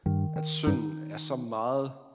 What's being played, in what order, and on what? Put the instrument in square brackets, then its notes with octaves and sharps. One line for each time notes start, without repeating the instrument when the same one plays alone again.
[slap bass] G2 [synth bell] D#3
[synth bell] D#3
[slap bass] G2 [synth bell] D#4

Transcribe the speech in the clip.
at synden er så meget